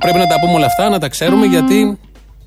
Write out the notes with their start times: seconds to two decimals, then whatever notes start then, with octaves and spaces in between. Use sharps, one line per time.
0.03 F5
1.28 C4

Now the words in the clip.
Πρέπει να τα πούμε όλα αυτά, να τα ξέρουμε γιατί